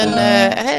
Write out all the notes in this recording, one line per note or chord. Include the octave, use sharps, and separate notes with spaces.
G#2
G#3
A#3
A#2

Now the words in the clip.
een, eh, hè,